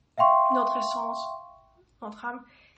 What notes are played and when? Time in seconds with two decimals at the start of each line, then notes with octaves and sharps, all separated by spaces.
0.18 E5 F5 G5 C6 C#6